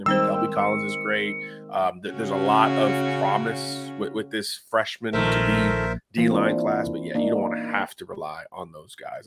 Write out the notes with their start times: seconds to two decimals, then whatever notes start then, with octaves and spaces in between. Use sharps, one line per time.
0.06 D#3 G3 G#3 C4 D#4 C5 G5 E6
0.60 C#7
2.10 C#3 C#4 F#4
5.13 A#1 D#3 A3 A#4 C5 E5
6.17 E3 A#3 F4
6.31 C4 D4
6.49 D4 E4
7.15 A#3 D4 D#4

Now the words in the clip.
I mean, Kelby Collins is great. Um, th- there's a lot of promise with, with this freshman to be D line class. But yeah, you don't want to have to rely on those guys.